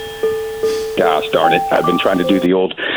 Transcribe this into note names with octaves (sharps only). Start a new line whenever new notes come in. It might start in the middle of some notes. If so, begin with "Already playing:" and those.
Already playing: A4
A4
A4
A4
G5
D6
C5